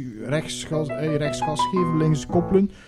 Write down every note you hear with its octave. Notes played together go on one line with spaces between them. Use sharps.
B2
B2 D5
E5
D5
B2 E5
G#5
B5
B2 C6
A2 E3